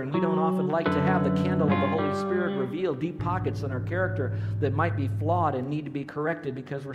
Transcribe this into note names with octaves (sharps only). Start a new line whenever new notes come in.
F#3
F#2 D3 A4 B4
G2 C#4 F4
G3
G#2 B2 E3 D4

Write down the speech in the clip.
And we don't often like to have the candle of the Holy Spirit reveal deep pockets in our character that might be flawed and need to be corrected because we're